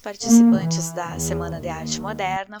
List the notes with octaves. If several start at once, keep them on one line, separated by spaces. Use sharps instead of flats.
A#3
E3
E2
D#2